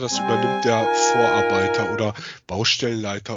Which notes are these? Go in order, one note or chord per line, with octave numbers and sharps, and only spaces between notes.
G3 C4 G#5
D#4 F4 A#4